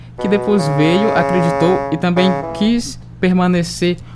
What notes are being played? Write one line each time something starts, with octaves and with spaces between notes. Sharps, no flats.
B2
C#3
C#3
E3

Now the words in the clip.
que depois veio, acreditou e também quis permanecer